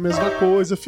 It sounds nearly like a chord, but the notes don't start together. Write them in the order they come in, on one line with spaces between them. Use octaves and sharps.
D#4 E5 C#5 G4